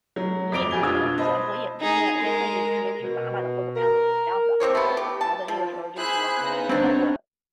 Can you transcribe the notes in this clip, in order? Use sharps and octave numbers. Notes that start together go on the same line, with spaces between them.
F#3
F2 D5 D6 D7 F7 G7
F2 F#4 G4 G#5 G#6 G7
B2 D4 F4 D#6 E6 G#6
C5 D#5 A5 B5
D#4 G#4
G#3 A#4
B2
A#4
C4 G4 C5 C#5
A3 B3
G4
A5
F3
E4 G#4 C5 G#5 B5 F#6
C#3 B3 D#4
C4 D4 C#5